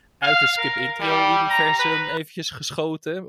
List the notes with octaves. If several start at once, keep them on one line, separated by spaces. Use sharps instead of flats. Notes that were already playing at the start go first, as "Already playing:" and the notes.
F5
A#4
G3
A#5
B4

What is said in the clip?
uit het Skip Intro-universum eventjes geschoten.